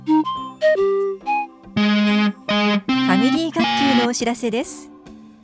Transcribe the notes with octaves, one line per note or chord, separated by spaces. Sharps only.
D#4
C6
D#5
G4
G#5
G#3
G#3 D#5
C4
A#3 G#5